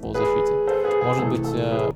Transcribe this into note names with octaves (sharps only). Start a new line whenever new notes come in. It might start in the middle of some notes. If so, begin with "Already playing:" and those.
Already playing: E3 A3 C4
G#4 B4
A4 C5
G#4 B4
G#4
C3 E3 A3 C4 A4
A4
G#4 B4